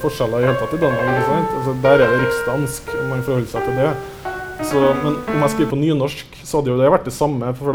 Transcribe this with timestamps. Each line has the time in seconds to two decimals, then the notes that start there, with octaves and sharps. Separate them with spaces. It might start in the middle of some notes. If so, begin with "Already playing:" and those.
Already playing: C5
0.43 C5
0.47 C#5
0.82 C5
0.91 C#5
0.99 C5
1.08 G4
1.16 A4
1.85 A#4
2.02 C5
2.19 A#4
2.88 A#4
3.56 G4
4.25 F#4
4.59 D#4
4.71 C#4
4.82 B3
5.28 A3